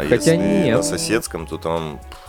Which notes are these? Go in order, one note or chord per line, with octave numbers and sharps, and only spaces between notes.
G#2 E3 D4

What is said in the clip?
А если на соседском, то там